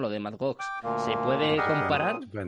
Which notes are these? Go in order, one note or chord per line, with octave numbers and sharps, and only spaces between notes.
G5 D6
D2 A#2 A#3
G3 G4 G#4 A#4 D#5 F#5
A#2 F#3 D#6